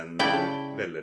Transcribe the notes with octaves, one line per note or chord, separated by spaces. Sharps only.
C#3 E4 D5 G5 A5